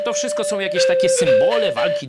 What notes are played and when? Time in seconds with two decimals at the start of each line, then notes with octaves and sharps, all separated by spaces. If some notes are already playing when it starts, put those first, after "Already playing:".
Already playing: D5
0.75 C5
1.17 B4
1.25 C5
1.51 D5
1.76 D5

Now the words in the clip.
to wszystko są jakieś takie symbole walki